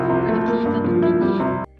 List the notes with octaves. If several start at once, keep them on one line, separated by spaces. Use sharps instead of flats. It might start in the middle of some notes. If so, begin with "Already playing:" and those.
Already playing: C2 F3
C3
A3
A#3
G2
F3
E4
G3
C3